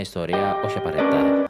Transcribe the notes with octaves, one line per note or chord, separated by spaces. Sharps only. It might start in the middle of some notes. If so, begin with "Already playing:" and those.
G4 D#5 G5
C#4 D4 A#4 B4 D5 D#5